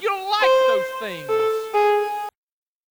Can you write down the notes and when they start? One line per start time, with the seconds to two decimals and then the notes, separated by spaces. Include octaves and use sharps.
0.41 C5
1.29 A4
1.74 G#4